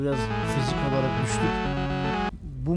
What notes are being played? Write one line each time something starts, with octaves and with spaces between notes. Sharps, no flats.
A3
A2
G#3
E3
A3
G#3
E3 F#3
G#3
E3
A2
G#3
F#3 A3
C#3
F#3
F#3
A3
G#3